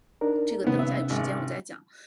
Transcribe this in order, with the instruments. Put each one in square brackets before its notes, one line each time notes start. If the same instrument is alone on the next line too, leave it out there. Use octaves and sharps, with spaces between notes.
[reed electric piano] D4 D#4 A#4
[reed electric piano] C3 C#4 [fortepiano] D#3 B3
[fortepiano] E5
G#1